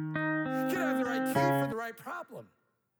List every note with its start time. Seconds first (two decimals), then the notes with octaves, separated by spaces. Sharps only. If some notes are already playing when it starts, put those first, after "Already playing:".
Already playing: D#3
0.16 D#4
0.46 C4
0.76 C4
1.05 C4
1.35 C#3 C#4